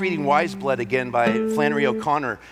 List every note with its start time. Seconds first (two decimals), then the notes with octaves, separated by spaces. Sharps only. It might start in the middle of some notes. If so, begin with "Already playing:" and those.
Already playing: G3
1.27 A3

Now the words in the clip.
reading Wise Blood again by Flannery O'Connor.